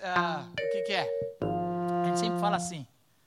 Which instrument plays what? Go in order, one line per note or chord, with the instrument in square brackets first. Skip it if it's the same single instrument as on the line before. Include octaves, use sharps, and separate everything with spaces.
[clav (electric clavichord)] F3
[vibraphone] A#4 C#5 [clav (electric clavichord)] D5
[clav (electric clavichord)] G#1 [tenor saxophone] F3 [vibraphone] F5